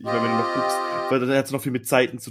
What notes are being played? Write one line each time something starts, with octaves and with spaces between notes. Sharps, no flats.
C4 F4 G4 D#5